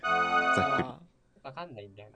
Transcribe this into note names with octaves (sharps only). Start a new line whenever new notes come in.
F2 A3 F#5 D#6 F#6